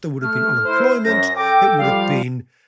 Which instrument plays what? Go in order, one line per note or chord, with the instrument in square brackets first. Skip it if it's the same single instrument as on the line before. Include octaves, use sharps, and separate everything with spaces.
[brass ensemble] A3 [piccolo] F6
[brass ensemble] E4 C5
[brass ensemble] F#2 [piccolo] A#6
[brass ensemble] A4 G5 [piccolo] D6
[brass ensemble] F3 G3 [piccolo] F5